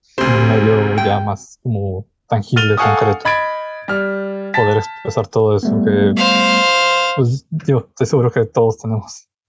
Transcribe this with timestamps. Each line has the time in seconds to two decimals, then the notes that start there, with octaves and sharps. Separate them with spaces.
0.18 D2 C3 C5
0.98 G5
2.56 F6 A6 D#7 F7 G7
2.77 A4 F5 F#5 G#5 C#6 D#6
3.25 D#5 B5 G#6 A6 D7
3.88 G3 F6
4.54 A5 A6 B6
5.63 G3 A3 B3
6.17 C5 F5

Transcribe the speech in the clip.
en un medio ya más como tangible, concreto. Poder expresar todo eso que, pues yo estoy seguro que todos tenemos